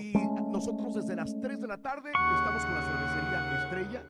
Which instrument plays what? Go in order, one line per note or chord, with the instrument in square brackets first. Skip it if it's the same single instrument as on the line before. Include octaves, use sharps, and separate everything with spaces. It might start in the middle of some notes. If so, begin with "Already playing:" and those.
[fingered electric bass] G#3 A3 C#4
[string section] D#2 C#3 [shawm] F#5 [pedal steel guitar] C#6